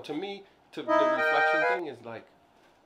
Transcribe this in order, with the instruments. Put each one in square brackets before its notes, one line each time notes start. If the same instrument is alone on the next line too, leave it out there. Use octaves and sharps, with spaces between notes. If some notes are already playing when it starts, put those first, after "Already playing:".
[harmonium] D#4 D#5 [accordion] E4
[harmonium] A#4 [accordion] D#5 G5
[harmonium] B4 F5 G#5